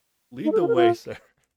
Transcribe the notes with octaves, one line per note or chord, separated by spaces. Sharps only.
D#4
A4
F4
A#4
F4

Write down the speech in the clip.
lead the way, sir.